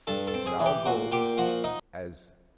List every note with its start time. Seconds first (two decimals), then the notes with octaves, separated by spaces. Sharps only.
0.07 G2 A4 A5
0.27 A4 A5
0.34 C4
0.46 G#4 G#5
0.60 E3
0.66 G4 G5
0.86 A#2 F#4 F#5
1.12 A#2 G4 G5
1.37 F3 F#4 F#5
1.64 D#4 D#5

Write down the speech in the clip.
but our goal as